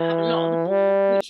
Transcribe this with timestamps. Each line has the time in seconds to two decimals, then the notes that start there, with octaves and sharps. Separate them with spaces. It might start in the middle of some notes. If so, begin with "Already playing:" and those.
Already playing: E3
0.69 G3